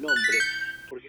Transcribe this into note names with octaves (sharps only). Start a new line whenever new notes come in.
F#6
A6
B6
C#7
G6